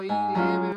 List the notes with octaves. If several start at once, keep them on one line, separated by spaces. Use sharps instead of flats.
G#2 G#5
F#3 C#4 F4 A#5